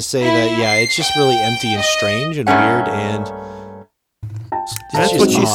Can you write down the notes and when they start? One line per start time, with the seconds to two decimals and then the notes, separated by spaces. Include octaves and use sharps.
0.21 E4
0.63 C7
1.01 G5
1.77 D#5
2.47 G2 A3 A#3 C#4 F#5
4.52 G5 A5
4.95 A4 C5 D5 F5 A5
5.18 F#3 G#3 C4 D#4 F#4